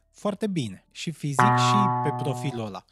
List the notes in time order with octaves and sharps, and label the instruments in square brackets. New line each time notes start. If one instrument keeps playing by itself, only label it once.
[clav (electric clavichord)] B2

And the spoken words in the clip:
foarte bine, și fizic și pe profilul ăla.